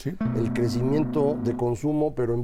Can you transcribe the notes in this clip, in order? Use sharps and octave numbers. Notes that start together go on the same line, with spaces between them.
B2 A3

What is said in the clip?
el crecimiento de consumo, pero en